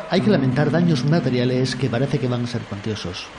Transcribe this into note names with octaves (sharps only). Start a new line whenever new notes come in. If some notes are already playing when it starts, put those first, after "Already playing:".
C#2 B2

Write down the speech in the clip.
Hay que lamentar daños materiales que parece que van a ser cuantiosos.